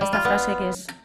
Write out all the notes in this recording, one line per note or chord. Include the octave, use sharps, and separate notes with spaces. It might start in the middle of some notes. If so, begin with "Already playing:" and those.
G3
F4
B3